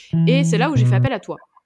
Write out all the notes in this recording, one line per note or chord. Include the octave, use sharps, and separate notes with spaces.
E3
B2